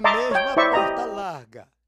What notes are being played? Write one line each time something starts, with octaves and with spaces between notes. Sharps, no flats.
D#5 E5 A5 A#5 C6 D6
C#5 G5
E4 C5 D5 E5 C#6
G4 D#5 A#5